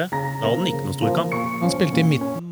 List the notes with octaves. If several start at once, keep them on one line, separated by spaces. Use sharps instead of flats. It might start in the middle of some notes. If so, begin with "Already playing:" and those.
C#3 A#5 A#6
F3 A#3
C#3
F3 A#3
A#2 C#6 C#7
F3 C#4
A#2
C#4